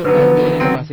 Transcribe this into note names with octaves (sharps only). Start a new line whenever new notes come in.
D3 F#3 B3 B4
F#3 C4